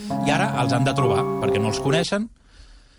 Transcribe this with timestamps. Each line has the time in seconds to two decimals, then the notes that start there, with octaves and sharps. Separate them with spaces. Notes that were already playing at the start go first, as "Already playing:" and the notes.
Already playing: G#3
0.10 C#3
0.54 C#3
0.98 G3 C#6
1.42 C3
1.85 C3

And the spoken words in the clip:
i ara els han de trobar, perquè no els coneixen,